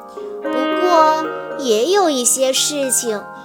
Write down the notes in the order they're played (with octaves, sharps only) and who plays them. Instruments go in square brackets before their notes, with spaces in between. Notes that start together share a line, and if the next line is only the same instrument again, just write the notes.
[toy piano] G#4
[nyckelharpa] D#4 [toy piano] C#5
[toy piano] F#4
C#5
A#4
C#5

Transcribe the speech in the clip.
不过，也有一些事情，